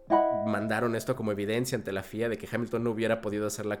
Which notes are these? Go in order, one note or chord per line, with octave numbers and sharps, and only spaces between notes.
E4 D#5 F#5 B5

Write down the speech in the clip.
mandaron esto como evidencia ante la FIA de que Hamilton no hubiera podido hacer la